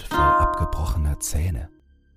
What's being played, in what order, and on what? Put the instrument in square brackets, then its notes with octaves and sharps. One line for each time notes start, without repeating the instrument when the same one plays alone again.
[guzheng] D#4 F4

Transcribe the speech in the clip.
voll abgebrochener Zähne.